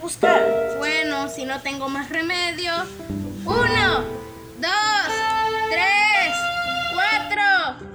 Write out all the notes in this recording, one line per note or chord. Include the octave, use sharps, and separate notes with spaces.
A#4 E5
G2
D#1 A2 G#3 A3 B3 G4 A4 B4
A4
F5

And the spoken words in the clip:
buscar. Bueno, si no tengo más remedio. Uno, dos, tres, cuatro,